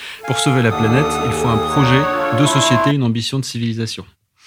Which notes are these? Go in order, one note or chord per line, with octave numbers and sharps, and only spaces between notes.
A4 F5 G#5
D#2 D4 D#4 F#5 D#6
G4 G#4
D4 C#5 F#5 A#5
F4 A4
A3 E4 C6